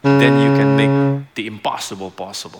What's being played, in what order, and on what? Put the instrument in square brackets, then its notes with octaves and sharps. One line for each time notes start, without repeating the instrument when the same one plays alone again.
[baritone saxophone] C#3